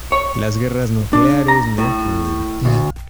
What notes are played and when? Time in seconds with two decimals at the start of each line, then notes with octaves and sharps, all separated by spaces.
0.12 C#5
1.13 D4
1.48 A#5
1.78 A2
2.65 D2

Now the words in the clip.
las guerras nucleares, ¿no? Que, Claro.